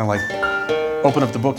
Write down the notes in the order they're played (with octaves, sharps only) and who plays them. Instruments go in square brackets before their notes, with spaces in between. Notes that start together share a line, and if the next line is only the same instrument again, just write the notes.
[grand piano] A6
[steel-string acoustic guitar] G3 D4
[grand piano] F6
[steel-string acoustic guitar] D#3
G3 D4